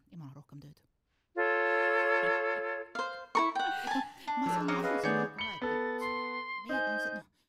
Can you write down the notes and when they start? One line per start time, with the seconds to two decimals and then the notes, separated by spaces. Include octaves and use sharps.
1.35 F4 A4 C#5
2.95 C5 F5
3.35 E4 A#4 C#6
3.55 F#5 G5
3.87 G#5 A5
4.27 D4
4.46 G#2 F3 A4
4.68 C4 C#4 A#5 D6 D#6
4.83 B4 D#5 F5
5.04 D#3 A3 B3 G#4 C#5 D5 G6
5.39 B5 C#7 G7
5.62 B3 A4 A6
6.00 C6
6.69 D#4 C5 G#5 G6